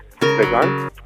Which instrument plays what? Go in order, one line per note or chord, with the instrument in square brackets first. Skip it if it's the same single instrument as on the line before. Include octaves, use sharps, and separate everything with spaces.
[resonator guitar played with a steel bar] C#3 [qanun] A#4
[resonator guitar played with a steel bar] F#3
C#3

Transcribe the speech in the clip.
vegan,